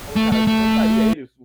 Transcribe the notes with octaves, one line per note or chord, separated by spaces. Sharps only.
A3
A3
A3